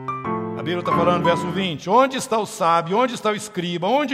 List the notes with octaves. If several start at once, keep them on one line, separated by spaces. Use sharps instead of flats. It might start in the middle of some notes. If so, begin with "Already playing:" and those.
Already playing: C3
D6
A2 F3 A3 C#6
C#6
F#2 D3 F3 G#3 C6
B5